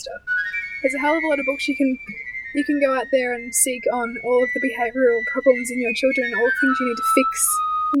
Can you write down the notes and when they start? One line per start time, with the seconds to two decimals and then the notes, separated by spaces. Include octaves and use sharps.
0.27 F#6
0.36 G#6
0.44 A#6
0.53 D7
0.62 C#7
0.73 C#7
0.84 C7
0.96 C7
1.07 B6
1.19 C#7
1.30 D7
1.99 D7
2.07 C#7
2.15 C7
2.25 B6
2.33 C7
2.44 A#6
2.56 A6
2.68 A#6
3.36 C7
4.05 C#7
4.39 B6
5.08 B6
5.41 B6
5.49 C#7
5.54 C7
5.77 C#7
5.85 D#7
5.94 D7
6.11 C#7
6.22 A#6
6.33 A6
6.44 G6
6.56 F#6
6.68 E6
7.47 D#6